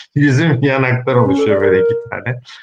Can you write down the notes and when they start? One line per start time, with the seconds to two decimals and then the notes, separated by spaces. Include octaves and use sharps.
1.14 B4
1.26 C#4
1.37 A4
1.49 D5
1.61 A#4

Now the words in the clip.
Yüzüm yanaktan oluşuyor böyle iki tane.